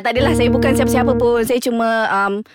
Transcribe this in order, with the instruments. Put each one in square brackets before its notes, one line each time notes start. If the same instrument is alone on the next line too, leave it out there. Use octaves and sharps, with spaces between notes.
[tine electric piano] D2 A2 D#4 [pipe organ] A#3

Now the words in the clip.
Tak adalah saya bukan siapa-siapa pun. Saya cuma um,